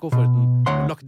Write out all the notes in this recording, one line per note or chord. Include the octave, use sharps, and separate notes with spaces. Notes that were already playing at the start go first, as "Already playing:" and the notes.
B2
D2 C#5 F#5 C6